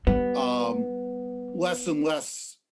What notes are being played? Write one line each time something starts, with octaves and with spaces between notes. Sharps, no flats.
G3 B3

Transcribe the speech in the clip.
um, less and less,